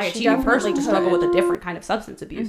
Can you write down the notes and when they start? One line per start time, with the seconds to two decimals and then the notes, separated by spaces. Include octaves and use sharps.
0.24 C#4
0.34 C4
0.43 C#4
0.54 F#4
0.63 F4
0.73 C#4
0.83 D#4
0.93 F4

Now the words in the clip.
high she achieving person definitely to struggle with a different kind of substance abuse.